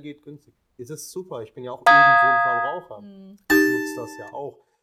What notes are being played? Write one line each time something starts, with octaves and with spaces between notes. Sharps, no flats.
F5 A#5 D#6 G#6
D#4 G4 A5